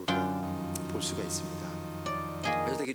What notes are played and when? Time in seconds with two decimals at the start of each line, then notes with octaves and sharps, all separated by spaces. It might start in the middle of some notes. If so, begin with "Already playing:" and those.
0.08 F#2 D3 F4 G5
0.43 F2 D#3
2.06 D5
2.43 A#3 G#4 D#5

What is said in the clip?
우리가 볼 수가 있습니다. 그래서 되게